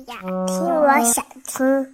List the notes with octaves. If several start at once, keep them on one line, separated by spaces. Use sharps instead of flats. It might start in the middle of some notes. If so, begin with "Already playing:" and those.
F#3
C4
B3
A#3